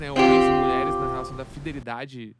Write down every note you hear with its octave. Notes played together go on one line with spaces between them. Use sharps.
C4 F4 G4